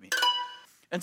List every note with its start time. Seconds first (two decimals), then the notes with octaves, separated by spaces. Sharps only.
0.12 G6
0.17 F#6
0.22 B5